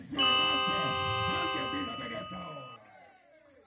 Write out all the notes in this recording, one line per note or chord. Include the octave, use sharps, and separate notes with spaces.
G4 C5 D#6 E7 F#7